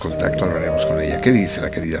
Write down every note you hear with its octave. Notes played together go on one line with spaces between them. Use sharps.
D#3 D#5
D#3
B3 D5
C#5
D#3
D#5
G3
G3
F5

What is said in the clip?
contacto, hablaremos con ella. ¿Qué dice la querida